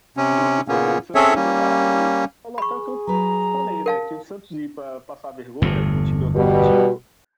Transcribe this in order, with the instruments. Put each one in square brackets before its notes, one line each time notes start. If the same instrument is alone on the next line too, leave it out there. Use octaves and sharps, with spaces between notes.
[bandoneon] C3 C#4
A#2 C#3 A#3 B3 C#4
C4 C#4 G#4 A4 C#5 E5
G3 A#3 C#4
[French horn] G#4 [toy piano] B5 C#6
[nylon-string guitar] F#3 B4 [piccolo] A#5
[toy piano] A#4 F5 A5
[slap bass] G1 E2 A2
[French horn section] B2 G3